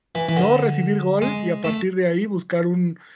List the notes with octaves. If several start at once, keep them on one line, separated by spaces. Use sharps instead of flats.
E3
E3
D3
G#3
A3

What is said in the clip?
no recibir gol y a partir de ahí buscar un,